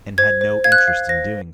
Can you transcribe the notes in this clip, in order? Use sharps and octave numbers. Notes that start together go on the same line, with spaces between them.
C5 G#6
C5
F5 G#6
F#6
G#6
F5
C5 A#6